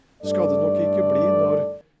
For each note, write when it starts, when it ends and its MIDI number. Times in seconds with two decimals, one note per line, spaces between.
0.22 1.77 43
0.22 1.77 57
0.22 1.77 69
0.22 1.77 74